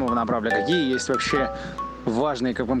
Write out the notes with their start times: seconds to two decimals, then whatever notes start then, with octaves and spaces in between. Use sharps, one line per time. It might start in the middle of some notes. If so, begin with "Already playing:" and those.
0.08 C#6
0.50 B4 D5 G5 A6
0.72 G6
0.93 F#6
1.14 E6
1.30 D6
1.35 C#5 G5 E6
1.78 C#6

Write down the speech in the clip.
его направлю. Какие есть вообще важные, как вам